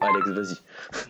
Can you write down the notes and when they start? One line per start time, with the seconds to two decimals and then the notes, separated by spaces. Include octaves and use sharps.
0.02 A5
0.08 C6
0.15 F6
0.21 E6
0.28 F6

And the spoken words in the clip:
Alex, vas-y.